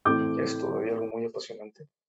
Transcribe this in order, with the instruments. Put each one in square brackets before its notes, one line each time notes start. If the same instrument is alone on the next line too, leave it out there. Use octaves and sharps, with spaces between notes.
[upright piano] A2 E3 A3 C4 D6 G6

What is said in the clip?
es todavía algo muy apasionante